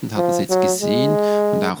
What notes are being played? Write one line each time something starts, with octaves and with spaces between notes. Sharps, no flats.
F3
F#3
G#3